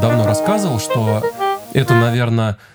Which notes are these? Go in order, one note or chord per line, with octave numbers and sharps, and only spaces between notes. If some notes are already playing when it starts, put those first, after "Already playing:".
Already playing: D#3 D#4
D4
D4
G#4
G#2 G#3 C5
G3 A#4
G#2 G#3
A#4
A#2 A#3
G#2 G#3 G4
G#2 G#3
A#2 A#3
A#2 A#3
F4